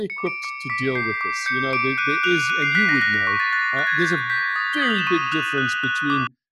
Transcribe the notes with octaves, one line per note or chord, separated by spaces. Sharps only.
C#7
D6
D7
D6 C#7
D6 B6
G6 C7
D6
G6 C#7
D6 D7
F#6 D#7
F#6 F7
F#6 D#7
C7
F#6 B6
A#6
F#6 A#6
A#6
C#6
A6
F#6 A6
F#6
G#6
G6 A6
G6 B6
D#6 A6
G7
D#6 F#7
F7
E7
C#6 D#7
F#6 F7
F#6
F#6
D6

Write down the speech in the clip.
equipped to deal with this. You know, there, there is, and you would know, uh, there's a very big difference between